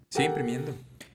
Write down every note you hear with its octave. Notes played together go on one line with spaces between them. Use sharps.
G4 A4 A#4 F#5 G5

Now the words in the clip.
Sí, imprimiendo.